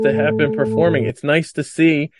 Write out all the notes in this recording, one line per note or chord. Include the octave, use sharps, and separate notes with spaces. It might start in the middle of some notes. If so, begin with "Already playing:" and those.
Already playing: A3 A4
A2
A3
A3
A2
A2